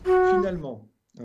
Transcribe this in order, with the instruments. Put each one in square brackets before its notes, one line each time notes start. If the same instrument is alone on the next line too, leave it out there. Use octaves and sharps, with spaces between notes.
[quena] F#4